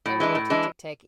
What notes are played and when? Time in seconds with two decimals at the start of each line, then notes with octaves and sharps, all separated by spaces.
0.06 A2
0.20 E3 G#3 D4
0.35 A2
0.50 E3 G#3 D4